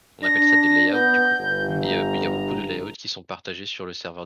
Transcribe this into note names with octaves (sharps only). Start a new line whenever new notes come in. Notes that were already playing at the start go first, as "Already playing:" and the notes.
D4 A#6
B3 G6
G1
A#5